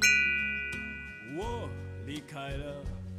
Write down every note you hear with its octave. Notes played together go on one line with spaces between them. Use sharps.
F#6 B6 D7 D#7 F7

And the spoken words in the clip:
我离开了